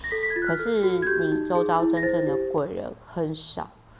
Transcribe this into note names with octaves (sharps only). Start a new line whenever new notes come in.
A#6
A4 B6
B6
G#6
F4 A6
F#6
F6
A4 F6
F#4
G#6
G4 G6
D#4
G#4
E4
A#6
C5 A6
G4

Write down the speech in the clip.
可是你周遭真正的贵人很少。”